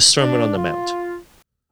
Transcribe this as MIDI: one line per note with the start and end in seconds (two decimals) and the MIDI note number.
0.20 0.54 62
0.55 1.17 65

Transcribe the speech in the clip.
Sermon on the Mount.